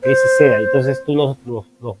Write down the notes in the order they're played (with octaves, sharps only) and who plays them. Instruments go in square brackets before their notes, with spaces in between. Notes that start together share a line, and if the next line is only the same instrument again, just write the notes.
[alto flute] C5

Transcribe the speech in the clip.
que ese sea. Entonces tú nos, nos